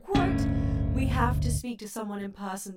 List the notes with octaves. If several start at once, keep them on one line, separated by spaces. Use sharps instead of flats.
D1 G1 D2 C#4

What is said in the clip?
quote, we have to speak to someone in person.